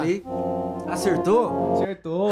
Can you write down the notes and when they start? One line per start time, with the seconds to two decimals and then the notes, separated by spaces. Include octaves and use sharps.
0.25 F#2 F3 C4
0.74 F4
0.85 D#4
1.00 F#4
1.15 F4
1.30 D#4
1.45 F#2 C#3 F3 C#4
1.60 A#3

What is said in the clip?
ali. Acertou? Acertou.